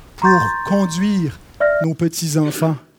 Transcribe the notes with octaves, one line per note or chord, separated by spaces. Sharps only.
A#5 C6 C#6 G6 A6
D5 E5 F6 A#6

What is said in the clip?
pour conduire nos petits-enfants